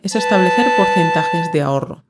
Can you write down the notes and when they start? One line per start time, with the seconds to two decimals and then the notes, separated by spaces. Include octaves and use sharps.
0.14 B4 A5